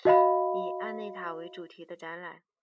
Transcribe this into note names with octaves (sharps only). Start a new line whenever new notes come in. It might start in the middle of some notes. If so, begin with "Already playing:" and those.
F#4 D#5 F5 B5